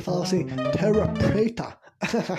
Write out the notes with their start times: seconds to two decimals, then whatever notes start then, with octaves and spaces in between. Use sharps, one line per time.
0.09 D#3
0.23 F#3
0.37 C3
0.51 C3
0.58 D#5
0.65 C#3 D5
0.79 E3
0.94 E2 D#5
1.08 A3
1.15 D5
1.22 C#3 C#5